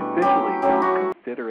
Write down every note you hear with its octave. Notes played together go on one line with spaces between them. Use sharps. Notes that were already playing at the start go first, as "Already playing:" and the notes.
Already playing: B2 E3 G3 A3 D4
F#3 C#4 E4 G4
F#3 A3 C#4 E4 G4
F#4